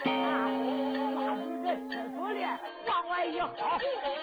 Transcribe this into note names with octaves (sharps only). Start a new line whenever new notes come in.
C4 A4 C#5 D#5 G5 A#5